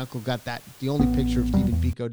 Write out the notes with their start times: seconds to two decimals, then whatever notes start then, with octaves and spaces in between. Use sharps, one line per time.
0.99 A1 B3
1.54 D1 D#2 F#3 G3
1.72 E2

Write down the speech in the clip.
uncle got that. The only picture of Stephen Biko